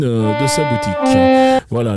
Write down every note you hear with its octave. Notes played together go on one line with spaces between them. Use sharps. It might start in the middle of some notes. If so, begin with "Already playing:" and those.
D4
C4